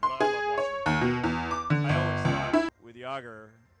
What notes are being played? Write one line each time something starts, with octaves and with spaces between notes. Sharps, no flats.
C6
G#4
C#5
D#2
B2
E2
D6
D3
G1
C#2
E4